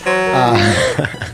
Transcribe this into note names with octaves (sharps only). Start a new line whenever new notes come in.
F#3 C5
A#4
F4